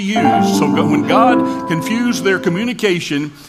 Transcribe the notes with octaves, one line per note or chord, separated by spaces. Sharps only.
A2 F5
G5
G3 F5
D4
A2
F3
C4
E4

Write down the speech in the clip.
used. So when God confused their communication,